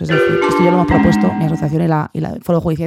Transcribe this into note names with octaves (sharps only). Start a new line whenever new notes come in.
F4 G4 A#4 B4 C#5
D4 A5 C6 D6
G#3 C#4 D#4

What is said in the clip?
Es decir, esto ya lo hemos propuesto mi asociación y la, y la Foro Judicial